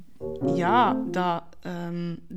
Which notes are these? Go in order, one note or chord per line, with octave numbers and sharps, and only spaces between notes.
D#2
C#3 F#3 A#3 C#4
A#2
A3 C4
F3